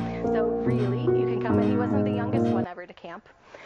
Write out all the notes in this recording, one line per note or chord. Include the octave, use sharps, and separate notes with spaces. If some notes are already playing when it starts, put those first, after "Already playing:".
Already playing: A#1
A#3
B2
F#4
G#2
G#2
A#2